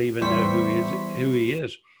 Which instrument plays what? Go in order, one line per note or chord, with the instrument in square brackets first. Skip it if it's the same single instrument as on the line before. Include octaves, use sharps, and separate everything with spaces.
[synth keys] E2 G3 E4 C5 C#6 B6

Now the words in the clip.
even know who is who he is